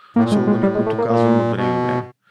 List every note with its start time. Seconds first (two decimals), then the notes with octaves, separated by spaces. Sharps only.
0.16 A2 A#3
0.24 A#2
0.30 A2 G#3
0.47 G#3
0.63 G3
0.75 G#3
0.86 A3
0.98 A#3
1.10 A#2 A#3
1.57 B2